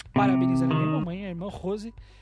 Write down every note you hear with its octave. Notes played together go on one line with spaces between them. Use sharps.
C3
D#3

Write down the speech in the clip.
parabenizar a minha mamãe, a irmã Rose,